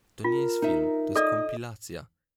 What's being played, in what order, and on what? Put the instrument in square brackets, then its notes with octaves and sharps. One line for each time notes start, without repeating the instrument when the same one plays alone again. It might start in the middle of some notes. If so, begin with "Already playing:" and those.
[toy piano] F4 [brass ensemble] A#4
[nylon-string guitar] D#4 E5
[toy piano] A4 D5 [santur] D#5